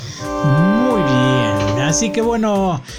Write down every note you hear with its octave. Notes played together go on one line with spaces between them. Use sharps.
D4 G4 C5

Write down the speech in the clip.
Muy bien, así que bueno,